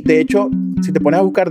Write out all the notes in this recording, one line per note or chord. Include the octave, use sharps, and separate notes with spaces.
C4
C4
F#3
F#3
D4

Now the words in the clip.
de hecho, si te pones a buscar